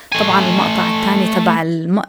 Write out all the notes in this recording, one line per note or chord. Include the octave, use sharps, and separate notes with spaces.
A3 G#5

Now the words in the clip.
طبعا المقطع الثاني تبع الم...